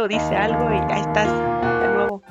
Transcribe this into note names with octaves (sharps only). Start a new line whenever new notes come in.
D#2 D#4
F3
D#2
D#2
D#2
D#2
A#3 F4
A#2
A#2 F#4
A#3 F#4